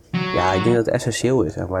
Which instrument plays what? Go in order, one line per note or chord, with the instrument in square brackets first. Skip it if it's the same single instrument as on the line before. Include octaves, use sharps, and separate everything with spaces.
[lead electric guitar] F#3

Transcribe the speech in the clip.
Ja, ik denk dat het essentieel is, zeg maar.